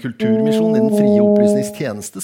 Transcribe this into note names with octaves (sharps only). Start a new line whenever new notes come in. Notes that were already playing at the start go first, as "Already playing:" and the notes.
A3
G#3